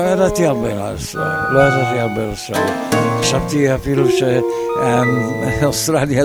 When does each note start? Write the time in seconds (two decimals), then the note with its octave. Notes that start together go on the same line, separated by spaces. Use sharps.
0.04 G#3
1.15 D#3 D#6 F#6
1.60 A#2 F#5
2.54 C4 D#4 E4 A4 C5
2.67 A#3
2.92 A#2 D#3 A#3 F#4 C#5 F#5
3.22 F3
3.96 F4 F#4
4.31 A#4
4.69 D#6
5.03 A2 B6